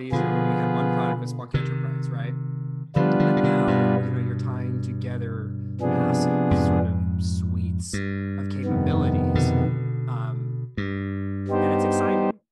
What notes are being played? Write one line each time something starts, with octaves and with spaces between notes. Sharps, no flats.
B2 D3 F3 B3 F4 G#4 B4
C3 D#3
D3 F3 G3 B3 D4 F4 B4
D3 F3
D3
C3 D#3
G2 B2
C3 F3 B3 D4 G#4
F2 G#2
G2
F2 C3 D#3 B3
B2 D3
G2
G3 B3 D#4 G4 C5